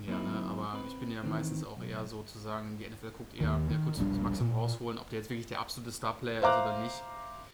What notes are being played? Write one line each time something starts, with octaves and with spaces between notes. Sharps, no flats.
F#3 A#3 C4 D#4 E4
C4 B4
D#3 E3 C4
B1
D#2 D#3
D#3
E1 A#1 G3 D4
A#2
C5 E5 F5 A#5 D6 F#6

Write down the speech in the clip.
her, ne? Aber ich bin ja meistens auch eher so zu sagen, die NFL guckt eher, ja gut, das Maximum rausholen, ob der jetzt wirklich der absolute Starplayer ist oder nicht.